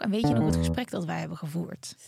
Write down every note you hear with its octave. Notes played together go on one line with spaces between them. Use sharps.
D3
A#2
D#3
E2